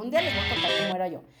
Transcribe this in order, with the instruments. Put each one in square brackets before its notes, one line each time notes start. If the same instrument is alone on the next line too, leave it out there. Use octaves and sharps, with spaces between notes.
[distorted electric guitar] G#2 G3
[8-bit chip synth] E2
[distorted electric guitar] E3 [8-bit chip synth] E4
[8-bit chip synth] G4 C5 D#5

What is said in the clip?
Un día les voy a contar cómo era yo.